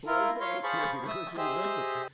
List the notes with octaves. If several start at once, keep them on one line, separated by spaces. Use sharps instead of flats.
E4 F4 A#4
C#5 F5 C6
G#4 C5 F5 A5 B5 C#6
E5 D#6
G4 G#4 C5 D#5 E5